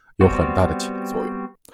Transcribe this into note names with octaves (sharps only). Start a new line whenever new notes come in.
G3 B3 C4 F#4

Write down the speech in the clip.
有很大的启迪作用。